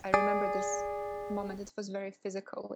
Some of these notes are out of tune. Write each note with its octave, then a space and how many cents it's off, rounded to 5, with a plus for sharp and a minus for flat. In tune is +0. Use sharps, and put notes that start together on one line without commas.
G#4 -15 D5 +0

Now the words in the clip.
I remember this moment, it was very physical.